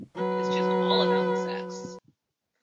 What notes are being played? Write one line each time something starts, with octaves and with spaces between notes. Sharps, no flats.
F#3 B4